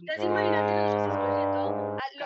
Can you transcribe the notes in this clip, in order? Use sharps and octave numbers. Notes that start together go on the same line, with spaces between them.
G#2
G2
G#2